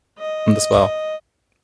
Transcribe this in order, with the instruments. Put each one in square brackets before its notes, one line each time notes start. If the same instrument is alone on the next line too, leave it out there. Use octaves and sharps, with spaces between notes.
[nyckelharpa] D#5